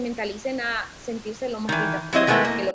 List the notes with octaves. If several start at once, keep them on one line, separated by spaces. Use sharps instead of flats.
D#3 E3
F#3 C4 E4 D#5
D#3 G#3 A3 B3 E4 A#4
A#3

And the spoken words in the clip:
mentalicen a sentirse lo más linda posible, porque lo